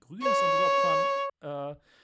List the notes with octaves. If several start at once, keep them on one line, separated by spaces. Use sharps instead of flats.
C#5